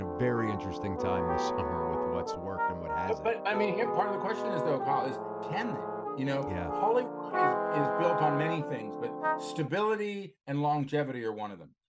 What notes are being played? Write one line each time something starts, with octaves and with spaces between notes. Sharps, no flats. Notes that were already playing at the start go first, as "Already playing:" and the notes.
Already playing: D3 F3 A3 C4
F#4
A2 F#3 B3
G4
G#4
D#3 G3 C4 A4
A#4
A#4
B2 G#3 B3 A4
G#4
A2 F3 G#3 G4
D3 F3 A#3 G#4
G#4
G#4
E3 G#3 C4 F#4
E4
D3 F3 A3 C4 D4
D#4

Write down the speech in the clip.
a very interesting time this summer with what's worked and what hasn't. But, but I mean, here part of the question is though, Kyle, is can they? You know, Yeah. Hollywood is is built on many things, but stability and longevity are one of them.